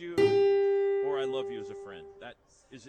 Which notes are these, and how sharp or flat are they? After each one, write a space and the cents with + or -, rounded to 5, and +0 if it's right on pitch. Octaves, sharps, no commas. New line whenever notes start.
G4 +20